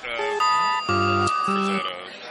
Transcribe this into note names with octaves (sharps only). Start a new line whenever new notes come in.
G#4 A5
A5 B5 D#6
G2 F4 D6 F6
G3 E6